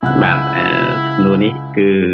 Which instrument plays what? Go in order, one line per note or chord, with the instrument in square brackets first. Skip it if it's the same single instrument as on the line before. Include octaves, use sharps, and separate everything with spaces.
[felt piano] C#2 F#5 F#6 [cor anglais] E4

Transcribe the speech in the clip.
បាទសំណួរនេះគឺ